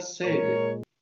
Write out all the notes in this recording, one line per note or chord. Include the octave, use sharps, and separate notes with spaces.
A#2 G#3 A#4 C#5